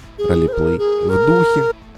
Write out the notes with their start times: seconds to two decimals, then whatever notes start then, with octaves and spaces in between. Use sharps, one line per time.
0.18 G#4
0.48 C5
0.53 A#4
0.79 G#4
1.09 A#4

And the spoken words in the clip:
ролеплей в духе